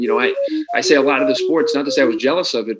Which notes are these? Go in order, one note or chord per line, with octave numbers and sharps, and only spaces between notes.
G#4
G4
C#5
D#4
F5
F#4
G#4
D#5
F#4
A#4
C5
E4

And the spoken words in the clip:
You know, I I say a lot of the sports, not to say I was jealous of it,